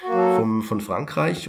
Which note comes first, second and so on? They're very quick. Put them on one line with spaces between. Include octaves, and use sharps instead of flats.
F#4 A#3 F#3 A4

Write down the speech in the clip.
vom, von Frankreich.